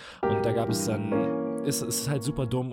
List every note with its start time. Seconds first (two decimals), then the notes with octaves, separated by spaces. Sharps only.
0.23 C#2 B2 G4 A#4
0.67 G2 E3
1.12 E3 A#3 C#4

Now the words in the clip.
Und da gab es dann, ist, ist halt super dumm